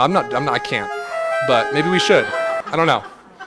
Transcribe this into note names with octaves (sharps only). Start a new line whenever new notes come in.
G#4
G#4
G#4
G#4
F5
E5
G5
G#4
G#4
G5
G5
E5